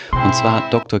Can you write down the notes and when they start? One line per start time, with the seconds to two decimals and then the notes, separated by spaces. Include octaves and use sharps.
0.13 B2 G#3 C4 E4 E5 C6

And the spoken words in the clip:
Und zwar Dr.